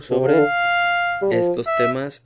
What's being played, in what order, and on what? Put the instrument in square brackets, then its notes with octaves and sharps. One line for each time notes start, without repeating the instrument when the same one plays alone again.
[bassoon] B2
C3
[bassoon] D3 [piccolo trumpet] F5
[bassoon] E3
D3
G3
F3
[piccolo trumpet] E5